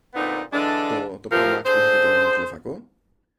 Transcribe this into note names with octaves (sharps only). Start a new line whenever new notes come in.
A#2 D3 B3 C4 D#4
D3 E3 G#3 D4
F2 E3 F3 G4 A#4
D3 G#4 C5